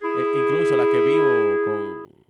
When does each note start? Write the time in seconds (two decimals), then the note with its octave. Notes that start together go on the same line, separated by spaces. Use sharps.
0.02 E4 G#4